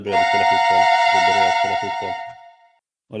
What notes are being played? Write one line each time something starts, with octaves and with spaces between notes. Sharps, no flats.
F5 F#5 A#5